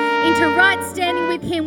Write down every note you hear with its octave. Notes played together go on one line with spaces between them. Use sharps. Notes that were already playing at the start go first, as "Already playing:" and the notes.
Already playing: A#4
B4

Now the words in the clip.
into right standing with Him.